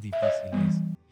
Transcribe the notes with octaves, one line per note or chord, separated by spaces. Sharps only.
E5
C#5 D#5
E3 G3 B3